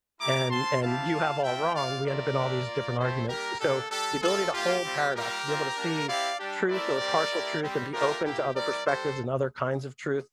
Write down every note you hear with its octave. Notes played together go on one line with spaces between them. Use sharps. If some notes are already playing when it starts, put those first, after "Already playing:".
A3 E4 G4 A#5 D6
C4 F4 A5 C6
G3 C4 E4 G4 F5 A5
A#3 F4
A3 C4 F4 E5 G5
C4 F4 D5 F5
A3 C4 F4 A#4 D5
A3 D4 G4
A#3 F4
A3 E4 G4 A4 C5
G3 A#3 D4 G4 A#4
A#3 D4 G4 A4
G3 D4 G4 A4
A3 C4 F4 A4
A#3 F4 G4
G3 C4 F4
G3 A#3 F4 G4 A#4
C4 F4
A#3 D4 G4
C4 E4 G4 D5 F5
G3 D4 G4
A3 C4 E4 A#4 D5
G3 C4 G4
A3 E4 G4
G3 C4 G4
A3 D4 F4 G4 A#4
A#3 E4 G4
G3 C4 E4 A#4 D5
G3 D4 G4 A4 C5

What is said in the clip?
and and you have all wrong, we end up in all these different arguments. So the ability to hold paradox, to be able to see truth or partial truth, and be open to other perspectives and other kinds of truth